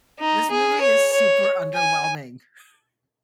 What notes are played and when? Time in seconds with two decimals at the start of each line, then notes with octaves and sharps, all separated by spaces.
0.19 D#4
0.50 G#4
0.81 C#5
1.12 C#5
1.74 G#5